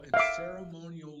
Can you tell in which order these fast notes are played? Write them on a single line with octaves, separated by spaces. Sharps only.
F5 E5 D6